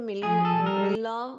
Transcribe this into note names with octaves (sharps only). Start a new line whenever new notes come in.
F3 G#4
A4
G3
A#4